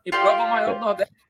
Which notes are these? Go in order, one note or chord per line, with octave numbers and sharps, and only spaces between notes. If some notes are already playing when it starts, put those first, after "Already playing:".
F4 G4 D5 F5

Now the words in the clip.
E prova maior é. do Nordeste